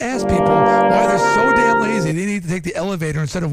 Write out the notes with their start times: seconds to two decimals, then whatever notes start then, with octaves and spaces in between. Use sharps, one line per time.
0.12 G1 G2 D3 G3 A#3
1.17 D2 C3 F3 A#3 A#4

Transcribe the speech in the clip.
ask people why they're so damn lazy they need to take the elevator instead of